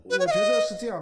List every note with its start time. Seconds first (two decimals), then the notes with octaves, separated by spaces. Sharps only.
0.10 B4
0.19 C#5
0.27 F5
0.31 D#5